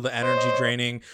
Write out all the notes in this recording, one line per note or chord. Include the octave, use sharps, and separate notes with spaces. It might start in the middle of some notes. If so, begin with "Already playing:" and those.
C5 D#5
C#5
D#5
C#5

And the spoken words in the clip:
the energy draining.